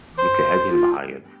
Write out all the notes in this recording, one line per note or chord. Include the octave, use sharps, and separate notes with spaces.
C5
F4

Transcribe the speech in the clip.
مثل هذه المعايير